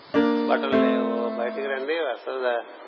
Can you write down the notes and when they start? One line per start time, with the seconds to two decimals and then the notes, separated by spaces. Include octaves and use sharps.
0.14 A#3 D4
0.72 A3 C4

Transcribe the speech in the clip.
బట్టలు లేవు. బయటికి రండి అసలు